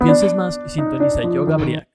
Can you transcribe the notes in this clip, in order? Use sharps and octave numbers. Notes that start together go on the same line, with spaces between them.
B3
D4
D#4
D4
F3
D#3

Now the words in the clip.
pienses más y sintoniza Yoga Briac.